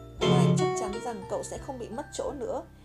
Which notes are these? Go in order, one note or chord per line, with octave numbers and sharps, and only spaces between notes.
B1 F2 C#3 F3 E5 C6
F#4
A#4